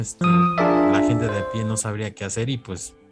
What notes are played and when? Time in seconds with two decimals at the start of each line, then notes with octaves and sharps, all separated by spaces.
0.21 F3 D#6
0.58 D4 F4 G#4 A#4 D5 E5
1.29 C5